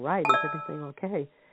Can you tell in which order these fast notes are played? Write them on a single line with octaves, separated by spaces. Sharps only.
A5 E6 D5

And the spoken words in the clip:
right is everything okay